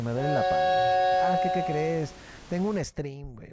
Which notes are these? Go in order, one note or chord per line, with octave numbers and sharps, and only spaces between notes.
F#4 C#5